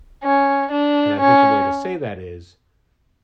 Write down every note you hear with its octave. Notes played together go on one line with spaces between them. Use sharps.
C#4
D4
C#4